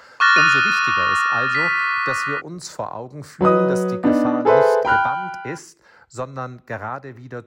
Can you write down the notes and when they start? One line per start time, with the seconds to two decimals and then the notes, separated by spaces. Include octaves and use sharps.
0.20 C#6 D6 F6 F#6 A6 A#6
0.36 D#6 F#6 D#7
1.55 B6
3.41 F#3 B4 D#5 D#6
4.04 B3 D4 D#4
4.45 G#4 A4 B4 C5 E5
4.85 G5 B5 F6 F#6